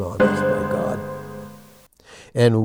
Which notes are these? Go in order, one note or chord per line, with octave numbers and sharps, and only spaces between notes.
G1 G#3 C5 F#6